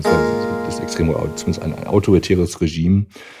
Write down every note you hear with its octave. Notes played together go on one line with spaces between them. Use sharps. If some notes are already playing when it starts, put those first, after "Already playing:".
G#3 A#3 F4